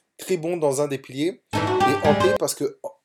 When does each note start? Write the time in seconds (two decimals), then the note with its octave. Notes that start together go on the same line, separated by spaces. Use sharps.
1.53 E3 D#4 A4
1.67 F#4
1.80 G4
2.04 G3 G#3
2.20 C5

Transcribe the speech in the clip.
très bon dans un des piliers et T parce que